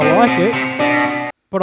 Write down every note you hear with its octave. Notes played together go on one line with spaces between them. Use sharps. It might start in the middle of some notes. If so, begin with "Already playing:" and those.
A2 C4 C5
B2
C3
B2 D4 D5